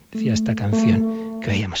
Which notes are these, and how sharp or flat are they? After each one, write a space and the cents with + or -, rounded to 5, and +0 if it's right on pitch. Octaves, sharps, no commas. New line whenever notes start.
A3 -5
A3 +25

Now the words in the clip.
decía esta canción que oíamos,